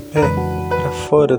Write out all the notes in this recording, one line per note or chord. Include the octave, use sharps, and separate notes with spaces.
A#4
F2 C#3 E3 G#3 B4
B4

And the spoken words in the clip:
pé para fora